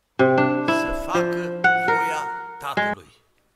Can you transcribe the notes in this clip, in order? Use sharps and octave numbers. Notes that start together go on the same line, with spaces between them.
C3
D4
E4
F3
F#5
A#4
G#3